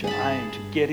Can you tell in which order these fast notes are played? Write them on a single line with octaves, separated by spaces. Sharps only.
G#4 B5 A5